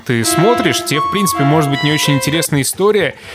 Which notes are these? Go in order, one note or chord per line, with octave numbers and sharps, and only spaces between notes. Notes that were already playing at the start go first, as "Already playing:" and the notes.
E4 F4
C#6
E4 F5
B5
C5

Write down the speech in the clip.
Ты смотришь, тебе, в принципе, может быть не очень интересная история,